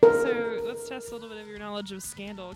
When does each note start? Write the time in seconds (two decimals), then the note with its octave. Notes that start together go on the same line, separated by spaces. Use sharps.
0.03 A#4